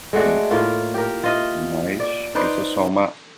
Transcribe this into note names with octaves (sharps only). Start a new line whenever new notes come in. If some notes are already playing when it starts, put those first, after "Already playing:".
G#3 A3 F#4 D5
A2 A#3 F4
G4 A#4
F4 D#5 E5
D5
D#4 B4 C5 D5